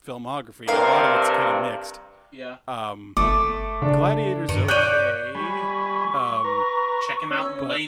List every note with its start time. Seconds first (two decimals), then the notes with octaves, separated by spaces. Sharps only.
0.68 G2 C3 A#4 F5
3.17 G1 A3 D6
3.82 C#3 D4
4.49 G2 D#3
4.68 C#5 D5 F#6 G6 D#7
5.35 G3 G#5 B5 C#6
6.44 B4 A#5
7.31 C#4 C#5 E6